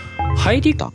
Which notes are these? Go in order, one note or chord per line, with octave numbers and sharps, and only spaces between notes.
E2
C3
G#2